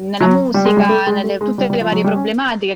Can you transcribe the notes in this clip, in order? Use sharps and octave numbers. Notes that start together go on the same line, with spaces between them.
F#3
G3
G#3
G3
A3
G#3
A3
G#3
G3
G3
F3
F#3
G3
C#4